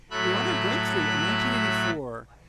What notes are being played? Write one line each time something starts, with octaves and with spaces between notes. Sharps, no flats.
A2 F#3 A3 E5 B5 F#6